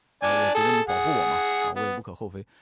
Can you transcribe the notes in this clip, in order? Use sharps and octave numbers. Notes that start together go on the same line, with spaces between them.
D4 D5 G#5
G#4 A4
G#4 F#5
B3